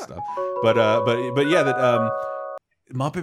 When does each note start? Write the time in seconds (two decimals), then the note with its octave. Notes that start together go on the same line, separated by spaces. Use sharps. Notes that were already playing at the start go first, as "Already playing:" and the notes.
0.18 G#5
0.28 B5
0.37 F#4 C#5 C#6
0.56 B4 B5
0.75 B4 B5
0.87 B5
0.95 C#5 C#6
1.44 F#6
1.52 D#5 D#6
1.66 F#5 F#6
1.81 D#5 D#6
1.95 C#5 C#6